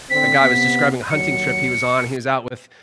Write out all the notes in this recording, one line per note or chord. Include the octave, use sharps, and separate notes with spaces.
D3 C4 B6
C3 B3
D#2 F#3 C#7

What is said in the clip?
a guy was describing a hunting trip he was on. He was out with